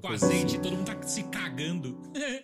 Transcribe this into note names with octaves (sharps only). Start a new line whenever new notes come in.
F2 D3 F#3 B4 C#5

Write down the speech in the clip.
Com coisa azeite, assim. todo mundo tá se cagando. O